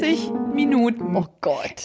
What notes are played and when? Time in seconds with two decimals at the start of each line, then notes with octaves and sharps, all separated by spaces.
0.03 G#3
0.11 A#3
0.18 G#3
0.27 A#3
0.35 B3
0.46 A#3
0.56 B3
0.68 A#3
1.00 F3